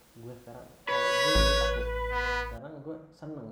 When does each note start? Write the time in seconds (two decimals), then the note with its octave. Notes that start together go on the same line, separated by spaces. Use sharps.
0.89 B4 C#5
1.35 A1
2.11 B3